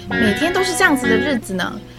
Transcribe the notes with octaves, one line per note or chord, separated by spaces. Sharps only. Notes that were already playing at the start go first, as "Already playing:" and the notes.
F#2 A#3
B3
C#4
B3
F#2 C#4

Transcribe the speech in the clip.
每天都是这样子的日子呢。